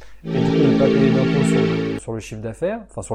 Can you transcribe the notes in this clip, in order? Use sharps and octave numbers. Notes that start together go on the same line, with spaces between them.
E3 A3 C#4 G4 A4 A#4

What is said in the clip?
et du coup ne pas payer d'impôts sur le sur le chiffre d'affaires, enfin sur